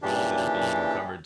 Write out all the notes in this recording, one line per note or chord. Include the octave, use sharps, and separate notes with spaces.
A#2 C#3 E3 D4 G4